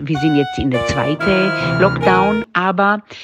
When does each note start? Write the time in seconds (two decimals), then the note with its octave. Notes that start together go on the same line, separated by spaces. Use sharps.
0.15 F#5
0.74 A#2 D5
1.20 D#3 F3 E4 F6
1.58 D2 C3 E3
2.01 A#4 G#5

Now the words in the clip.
Wir sind jetzt in der zweiten Lockdown, aber